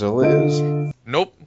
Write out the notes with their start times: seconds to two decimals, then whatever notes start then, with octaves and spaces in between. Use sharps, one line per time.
0.21 D3 F4 A4 D#5 D7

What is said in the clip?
Godzilla is. Nope.